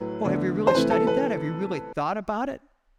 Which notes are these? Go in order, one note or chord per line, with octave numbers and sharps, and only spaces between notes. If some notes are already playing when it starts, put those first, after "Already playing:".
Already playing: A2 F#3 A3 B4
E2 D3 A3 D4
C5
C3 E3 A3 B4
A4
B4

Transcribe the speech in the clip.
Oh, have you really studied that? Have you really thought about it?